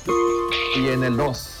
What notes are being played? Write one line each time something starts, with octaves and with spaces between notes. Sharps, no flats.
F4 A#4 C6 C#6 D#6